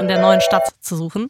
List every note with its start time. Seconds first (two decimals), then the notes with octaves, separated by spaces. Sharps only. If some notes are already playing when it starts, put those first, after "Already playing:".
Already playing: B4 D5
0.16 C#5 E5
0.47 E5 G5